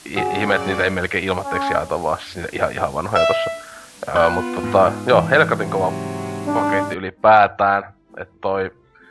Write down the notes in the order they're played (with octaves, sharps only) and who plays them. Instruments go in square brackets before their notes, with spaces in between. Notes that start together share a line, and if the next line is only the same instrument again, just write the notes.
[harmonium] C#3 [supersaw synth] F#3 D5 [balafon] F#4 [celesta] F#5 G#5
[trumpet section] C#4
[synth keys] E5
[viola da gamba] B3 F4 [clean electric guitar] B4
[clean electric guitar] G#2
[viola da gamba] E3
C3 F#3
[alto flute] D4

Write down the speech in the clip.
ihme, että niitä ei melkein ilmatteeksi jaeta vaan siis ihan, ihan vanhoja tossa. Öö, mutta tota, joo, helkatin kova paketti ylipäätään, että toi